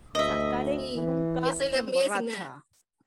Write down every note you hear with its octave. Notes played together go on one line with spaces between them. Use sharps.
D2 D#5 E5
E3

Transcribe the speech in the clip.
o sea, Karen nunca se emborracha.